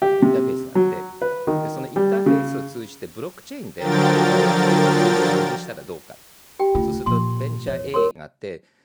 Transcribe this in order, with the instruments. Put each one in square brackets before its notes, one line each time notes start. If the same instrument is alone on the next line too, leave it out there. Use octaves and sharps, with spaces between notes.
[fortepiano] G4
C3
F#3
B4
D#3
G3
C#3
[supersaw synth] D3 F3 F#3 A#4 G5 A6
[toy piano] G4 G5
[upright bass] D2 C#3 [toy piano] F4
[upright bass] A#2 F3 [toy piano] C6
[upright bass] E2 [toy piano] C#5
[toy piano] A#4 C#5 C6